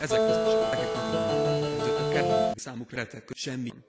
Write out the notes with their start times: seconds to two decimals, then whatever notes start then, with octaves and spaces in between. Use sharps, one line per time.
0.10 A3
0.28 E3
0.45 A3
0.61 A2
0.77 E3
0.95 A3
1.12 E3
1.29 D3
1.45 D3
1.62 D3
1.79 A3
1.96 D3
2.13 F3
2.30 A3